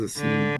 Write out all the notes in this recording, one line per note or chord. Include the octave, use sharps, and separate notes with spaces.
D3